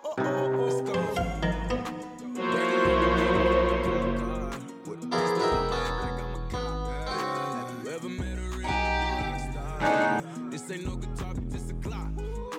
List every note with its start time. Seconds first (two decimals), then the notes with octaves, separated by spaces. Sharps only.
0.17 C3 D#4
0.94 C5
1.16 F5
1.43 D#3
1.70 B3
2.36 F3 F#3 A#3 E4 C5 C#5
5.12 F3 B3 E4 G#4 A#4 D5
5.39 D#4 A#4 B4 E5 G5
5.72 B3 C#4 A5
6.54 B3
7.07 C4 F#4
8.64 D#4 G4 F#5 G#5
9.81 A2 G#3 A3 B3 D4 D#4 G#5